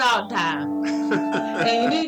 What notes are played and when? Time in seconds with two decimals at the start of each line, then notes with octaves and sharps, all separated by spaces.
0.08 G2 G5
0.30 D3
0.49 G2
0.70 A3
0.91 A3 A#5
1.12 A3 A5
1.26 A5
1.32 A2 G5
1.53 A2 F5
1.74 A2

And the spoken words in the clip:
all the time, and you need